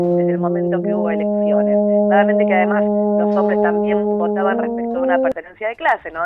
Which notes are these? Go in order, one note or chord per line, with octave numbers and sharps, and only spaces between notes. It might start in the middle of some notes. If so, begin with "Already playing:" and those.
Already playing: F3
F3
G#3
A#3
C4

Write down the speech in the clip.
desde el momento que hubo elecciones. Claramente que además los hombres también votaban respecto de una pertenencia de clase, ¿no?